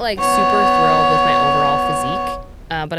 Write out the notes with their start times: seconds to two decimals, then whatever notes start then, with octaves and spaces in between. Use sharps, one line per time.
0.19 B3 C#5